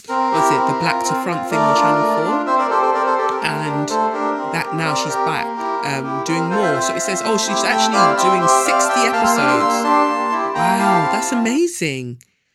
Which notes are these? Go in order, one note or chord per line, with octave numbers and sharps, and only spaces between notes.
C4 A#4
E4 G4
C4
F4
C4
F4
A3 A#4 D5
D4 F4
A3
D4 F4
C4 C5 E5
A#4 D5
G4 A4 C5
A4 C5
C4 A#4 D5
A4 C5
G4 A4
A#4
A3
D4 G4
A3 A4 C5
D4 G4 A#4
C4
G4
E5
C4 A#4 D5
G4 A#4
A#3 A#4
E4 G4
A#3
E4 G4
C4 A#4
A#4
F4 A4 C5
C5 E5
C4 C5 E5
F4
A3
C4 E4 G4
A3 E5 G5
C4 E4 G4 D5 F5
C4 E5 G5
G4 C5 E5
C4 D5 F5
A5
G4 E5 G5
A#3 F5 A5
C6 E6
D4 G4 D6 F6
C6 E6
A#3 C6 E6
D4 G4 A5 C6
A#3
E4 G4
A#3 G5 A#5
E4 G4 F5 A5
C4
F4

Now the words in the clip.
what is it the Black to Front thing on Channel Four, and that now she's back um, doing more. So it says, oh, she's actually doing 60 episodes. Wow, that's amazing.